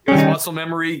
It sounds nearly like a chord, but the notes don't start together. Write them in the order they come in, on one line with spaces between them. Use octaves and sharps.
C#4 G3 D#3 D#4